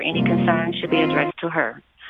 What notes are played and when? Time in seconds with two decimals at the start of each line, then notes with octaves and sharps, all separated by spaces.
0.12 F2 C3 G3 A#3 F4
0.87 D#3 C4 F4